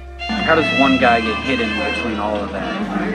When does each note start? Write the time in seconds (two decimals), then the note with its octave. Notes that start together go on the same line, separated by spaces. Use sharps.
0.20 F5
0.60 E5
1.01 C5
1.43 C5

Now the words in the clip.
How does one guy get hidden between all of that?